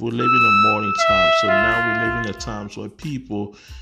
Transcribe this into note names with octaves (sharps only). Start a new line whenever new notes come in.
E6
E5
F4